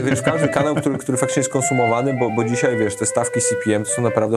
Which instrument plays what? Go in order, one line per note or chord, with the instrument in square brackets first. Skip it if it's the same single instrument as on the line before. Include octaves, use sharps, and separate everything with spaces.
[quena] D5
E5
D5
E5
D5
C5
E5
F5
E5
G5
G5
A4
B4
B4
C5
B4
B4
B4
D5
C5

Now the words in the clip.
wiesz, w każdy kanał, który, który faktycznie jest konsumowany, bo, bo dzisiaj, wiesz, te stawki CPM to są naprawdę